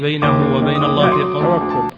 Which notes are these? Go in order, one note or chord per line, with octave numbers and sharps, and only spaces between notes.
D#2 D6
D#2
D#3
D#6
D#2 D6
F#3 D6
C6
F#3
D2 A5
D2
A5